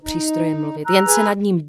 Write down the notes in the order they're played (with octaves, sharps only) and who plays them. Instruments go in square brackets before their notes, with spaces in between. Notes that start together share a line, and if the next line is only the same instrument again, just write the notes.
[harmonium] D#4
[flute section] A#5 E6 F#6
[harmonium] G#4 B4 G#5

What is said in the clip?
přístroje mluvit, jen se nad ním